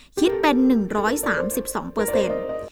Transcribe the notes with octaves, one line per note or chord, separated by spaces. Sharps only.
G4
A#4
A4
A4
A#4
D5
C5
A#4
D5
C5
D#5
D#5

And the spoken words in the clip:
คิดเป็น 132เปอร์เซ็นต์